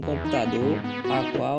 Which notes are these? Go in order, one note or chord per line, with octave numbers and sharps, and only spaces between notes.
E2
D#4
B3
G#2
B3
F#4
D#4